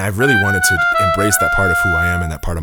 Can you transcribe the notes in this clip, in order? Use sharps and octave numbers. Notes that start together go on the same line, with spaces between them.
F#5
G5
F#5
F#5
F5
E5
E5
F#5
F5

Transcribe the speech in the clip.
I really wanted to embrace that part of who I am and that part of